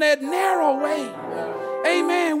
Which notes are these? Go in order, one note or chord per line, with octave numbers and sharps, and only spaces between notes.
G4 A#4 B4 C#5 D5 G5
E3 C#4 E4 G4 D5 E5
A#1 E2
G4 C5
D4 G4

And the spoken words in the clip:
that narrow way. Amen.